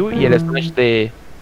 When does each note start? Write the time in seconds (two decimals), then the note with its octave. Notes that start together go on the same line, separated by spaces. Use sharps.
0.12 A#3
0.19 F#3
0.25 E3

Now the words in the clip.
U y el Smash de,